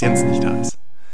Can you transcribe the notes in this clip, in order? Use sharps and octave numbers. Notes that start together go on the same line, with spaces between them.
C2 A#2 G3 C#4 F4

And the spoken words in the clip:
Jens nicht da ist.